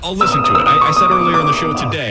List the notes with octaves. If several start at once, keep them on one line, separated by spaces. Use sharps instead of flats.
E6
D#6
D#6
E6
D#6
C#6
D#6
D6
D6